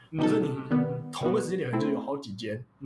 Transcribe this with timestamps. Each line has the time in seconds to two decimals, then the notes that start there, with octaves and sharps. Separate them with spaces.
0.18 B2 G3 D#4 A4
0.70 D#3 G3 B3
1.21 B2 G3 B3 F#4
1.73 A3 C4 E4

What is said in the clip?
就是你同个时间点可能就有好几间，